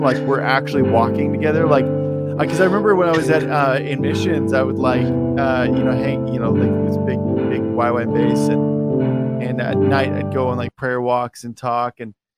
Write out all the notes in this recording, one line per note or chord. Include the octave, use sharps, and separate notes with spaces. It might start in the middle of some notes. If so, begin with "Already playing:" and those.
Already playing: D3 C4 A4
G2 E3 A3 C4 G4
D3 C4 A4
E3 C4 E4 A4
D3 C4 G4
G2 E3 A3 E4 A4
E2 C3 E3
C3 A3 C4 E4 A4
G2 D3 A3 D4 G4
A2 A3 C4 G4
D3 A3 D4
C3 A3 C4 G4
G2 D3 G3 D4 G4